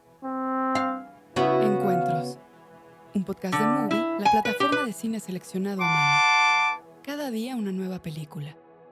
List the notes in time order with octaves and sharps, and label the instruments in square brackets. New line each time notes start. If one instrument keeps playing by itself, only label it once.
[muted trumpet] C4
[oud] F5
[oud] C#3 B3 F#4 [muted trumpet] E4
[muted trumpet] F5
[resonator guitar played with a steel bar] D3
E4
G#5
B4
G4
B4
[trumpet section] F#5 A5 C6 D6